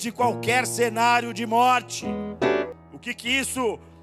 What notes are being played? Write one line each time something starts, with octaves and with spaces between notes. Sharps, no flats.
A#2 A#4
G#3 B3
A3 C#4 D4 F#4 G4 B4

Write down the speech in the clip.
de qualquer cenário de morte. O que, que isso